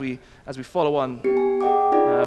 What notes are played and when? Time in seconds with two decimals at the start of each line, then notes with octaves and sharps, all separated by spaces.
1.24 B3 G4 C#7
1.37 G#5
1.61 G#4 D#5 F#5 G5 D6
1.92 D#4 F4 G#4 D5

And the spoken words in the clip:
we, as we follow on uh,